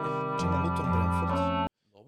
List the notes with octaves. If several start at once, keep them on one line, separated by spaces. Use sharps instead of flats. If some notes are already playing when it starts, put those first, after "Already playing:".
Already playing: C3 D#3 G3
F2
F2
A3 C#4